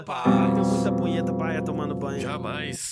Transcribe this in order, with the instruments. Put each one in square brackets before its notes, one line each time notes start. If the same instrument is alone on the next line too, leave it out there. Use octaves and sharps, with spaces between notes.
[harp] F2 B2 G3